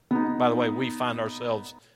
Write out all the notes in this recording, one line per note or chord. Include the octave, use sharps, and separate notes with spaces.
B3 D#4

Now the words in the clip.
By the way, we find ourselves